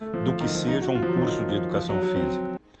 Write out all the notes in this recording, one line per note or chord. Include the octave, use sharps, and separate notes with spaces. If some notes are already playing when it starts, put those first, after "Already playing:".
Already playing: A3
F3
F3
D#3
F3
D#4
F#4
F4
F3
F#3
F3
D#3
F3
F3
F#3
F#3
C4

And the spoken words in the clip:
do que seja um curso de educação física.